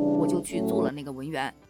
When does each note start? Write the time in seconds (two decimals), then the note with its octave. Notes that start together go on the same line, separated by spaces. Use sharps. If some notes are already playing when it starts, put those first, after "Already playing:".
Already playing: C#3 E3 G3 D4
0.50 A2 F#3 A3 C#4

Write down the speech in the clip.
我就去做了那个文员。